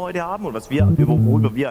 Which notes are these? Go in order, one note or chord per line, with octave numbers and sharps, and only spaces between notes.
G2
E3
D3
D#3
A2